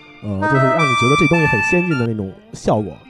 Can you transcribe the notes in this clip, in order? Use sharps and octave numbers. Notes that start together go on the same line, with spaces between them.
D#4
E5
D6
A5
F6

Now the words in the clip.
呃，就是让你觉得这东西很先进的那种效果。